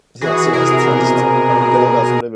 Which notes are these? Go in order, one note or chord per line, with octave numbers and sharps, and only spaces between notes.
E3 F#4 G#4
C3 G#4 A#4
B2
B2
B2
B2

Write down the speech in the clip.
senast faktiskt. Mm. Det var den som blev